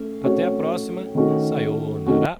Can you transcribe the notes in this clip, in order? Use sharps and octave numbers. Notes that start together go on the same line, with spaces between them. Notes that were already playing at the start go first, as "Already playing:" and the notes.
Already playing: A3 C#4
A3 C#4 F#4 C#5
D#3 A3 C#4 F#4
D#3 A3 C#4 F#4